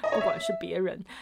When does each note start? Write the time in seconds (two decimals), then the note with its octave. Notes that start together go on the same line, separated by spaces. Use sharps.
0.04 D#5
0.12 C#5
0.21 E5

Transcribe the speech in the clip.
不管是别人